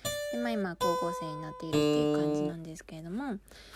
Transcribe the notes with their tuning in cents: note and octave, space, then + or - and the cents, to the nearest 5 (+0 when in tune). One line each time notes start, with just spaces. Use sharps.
D5 +0
B4 +35
D3 +25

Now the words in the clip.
で、まあ今高校生になっているっていう感じなんですけれども、